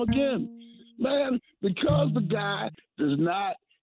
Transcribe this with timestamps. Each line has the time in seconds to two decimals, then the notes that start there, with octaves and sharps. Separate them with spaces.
0.08 A#3
1.89 D#3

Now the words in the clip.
again. Man, because the guy does not